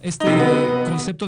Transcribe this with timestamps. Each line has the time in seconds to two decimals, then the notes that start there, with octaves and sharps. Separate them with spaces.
0.20 D#4
0.27 C3
0.33 F#3
0.39 B3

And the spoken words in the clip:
este concepto